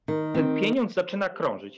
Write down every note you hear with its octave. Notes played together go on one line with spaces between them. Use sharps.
D#3
C4